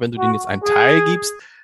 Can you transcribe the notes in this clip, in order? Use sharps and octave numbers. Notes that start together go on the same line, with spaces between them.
F#4
G#4